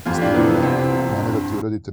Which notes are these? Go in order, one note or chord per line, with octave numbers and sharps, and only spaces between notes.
F2 F4
G4
D4 F4
C3 E3 B3
C2 C4
C3 F3
G2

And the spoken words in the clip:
testiranja planirate i uradite